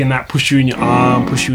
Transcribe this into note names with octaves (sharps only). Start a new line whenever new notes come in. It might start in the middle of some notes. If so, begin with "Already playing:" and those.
G2 E3 F#3 A#3 C#4 F#4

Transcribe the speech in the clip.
and that, push you in your arm, push you